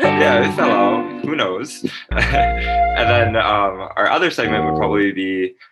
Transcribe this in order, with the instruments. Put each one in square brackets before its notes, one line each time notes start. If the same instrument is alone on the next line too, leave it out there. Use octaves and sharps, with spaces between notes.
[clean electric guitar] G2 D3 F#4 G4 A4
B3 D4 F4
[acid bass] A#1
[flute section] F5
[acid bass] G2
[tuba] D#2 [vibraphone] F#5 C#6